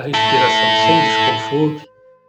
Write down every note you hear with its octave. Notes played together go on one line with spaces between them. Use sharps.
E4 A4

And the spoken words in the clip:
respiração sem desconforto